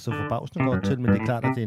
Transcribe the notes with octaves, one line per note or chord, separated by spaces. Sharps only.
D3
C3
F#2
G2
G2
A2
C3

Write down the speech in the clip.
så forbavsende godt til, men det er klart, at det er